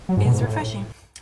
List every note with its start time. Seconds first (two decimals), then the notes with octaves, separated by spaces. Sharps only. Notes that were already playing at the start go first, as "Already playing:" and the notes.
0.09 F#3
0.17 G#2
0.25 B2
0.33 G#2
0.41 A2